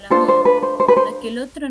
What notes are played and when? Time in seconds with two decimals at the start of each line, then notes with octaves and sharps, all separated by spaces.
0.10 D4 F4 A4 C5
0.28 C5
0.45 B4
0.63 C5
0.80 C5
0.88 B4
0.97 C5